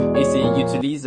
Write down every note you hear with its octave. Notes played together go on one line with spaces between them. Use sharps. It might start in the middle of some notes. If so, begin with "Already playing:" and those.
Already playing: E2 B2 G#3 D5
C#5
A#2 F3 A#3